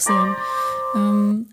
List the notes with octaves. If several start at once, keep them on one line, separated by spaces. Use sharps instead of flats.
C5 D5 A#5 D6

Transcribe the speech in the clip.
sein. Ähm,